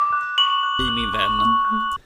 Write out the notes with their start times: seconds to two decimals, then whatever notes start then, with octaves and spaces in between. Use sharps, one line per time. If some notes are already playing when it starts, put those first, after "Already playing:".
Already playing: D6
0.13 F#6
0.38 C#6 F#7
0.63 F#6
0.88 F#6
1.14 C#6
1.39 C#6
1.65 F#6